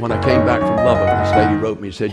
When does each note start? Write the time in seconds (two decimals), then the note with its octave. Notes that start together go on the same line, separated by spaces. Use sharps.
0.10 F#1
0.23 C#5
0.30 D#5
0.35 D#3 C#5
0.49 C#5
0.61 F#2 C#5
0.78 D#5
0.87 F#1
0.95 D#5
1.07 F#1 F#5
1.20 D#5
1.33 D#3 F#5